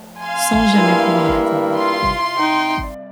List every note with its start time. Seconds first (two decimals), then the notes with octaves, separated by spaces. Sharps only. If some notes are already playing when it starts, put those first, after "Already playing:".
0.20 F5 G#5 C6
0.74 G2 A#3 E4
1.77 F4 C6
2.39 D#4 G5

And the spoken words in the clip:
sans jamais pouvoir l'atteindre.